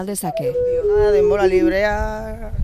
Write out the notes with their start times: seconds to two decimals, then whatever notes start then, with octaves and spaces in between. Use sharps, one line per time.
0.24 F#5
0.33 E5
0.43 B4
0.53 B4
0.82 G#4
1.41 F#4
1.51 F#4
1.60 E4